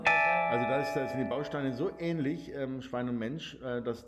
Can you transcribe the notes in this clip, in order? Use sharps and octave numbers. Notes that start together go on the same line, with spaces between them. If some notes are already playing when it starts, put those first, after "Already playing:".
D5 E5 G#5 A5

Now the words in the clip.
gehört, ja. Also da, ist, da sind die Bausteine so ähnlich, ähm, Schwein und Mensch, äh, dass